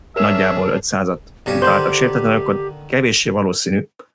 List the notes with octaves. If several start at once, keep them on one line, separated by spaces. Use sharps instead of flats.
D4 G#4 A#4 C#5 E5 E7
B1 G2 C#4 G4
D3 D#3 C5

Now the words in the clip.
nagyjából 500-at találtak sértetlenül, akkor kevéssé valószínű,